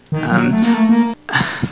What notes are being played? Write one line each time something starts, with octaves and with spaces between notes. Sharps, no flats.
D#3
F#3
A3
A#3
A3
A#3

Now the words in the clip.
Um,